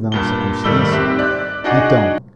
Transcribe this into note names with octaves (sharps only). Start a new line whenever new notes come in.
G2 A#2 G7
G#1 D#3 G3 A3 E6 G7
C4 G4 E5 F#6
D5 F#6
D4 D#4 F#4 G#4 D5 D#5